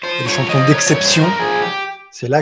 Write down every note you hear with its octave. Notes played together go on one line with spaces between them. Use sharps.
F3 C5
G2 C#5
F3 D#5
F3 C#5
C#5
G2
C5
G2
A#4
F3 G#4
G4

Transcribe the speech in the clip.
le champion d'exception, c'est là